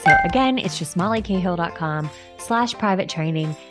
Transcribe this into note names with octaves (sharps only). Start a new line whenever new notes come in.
G5 G6 C7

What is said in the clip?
So again, it's just mollycahill.com slash private training